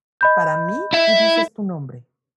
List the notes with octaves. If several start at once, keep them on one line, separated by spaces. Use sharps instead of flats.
D#5 B5 G6
E4 E5